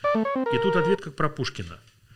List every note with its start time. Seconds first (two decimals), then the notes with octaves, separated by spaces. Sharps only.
0.04 D5
0.15 A3
0.25 C#5
0.35 C4
0.46 A#4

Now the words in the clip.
И тут ответ как про Пушкина.